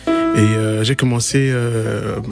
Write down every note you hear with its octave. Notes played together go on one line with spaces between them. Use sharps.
E4